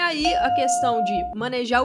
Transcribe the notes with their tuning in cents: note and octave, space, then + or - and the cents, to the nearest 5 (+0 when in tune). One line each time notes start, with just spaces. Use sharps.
F5 +30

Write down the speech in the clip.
aí a questão de manejar